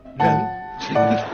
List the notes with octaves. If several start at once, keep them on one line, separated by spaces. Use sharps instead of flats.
A2 F#5 A5
A2 D5 F#5